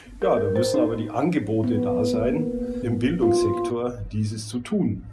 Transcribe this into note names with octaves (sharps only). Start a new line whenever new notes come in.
A#4
A#4
C5
D#4
B3
A#3
F4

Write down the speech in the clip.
Ja, da müssen aber die Angebote da sein, im Bildungssektor dieses zu tun.